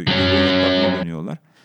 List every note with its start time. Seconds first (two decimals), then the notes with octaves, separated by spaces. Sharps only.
0.08 F#3 C#4